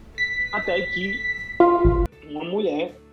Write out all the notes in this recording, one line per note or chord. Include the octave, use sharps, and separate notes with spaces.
B6
F4
G#1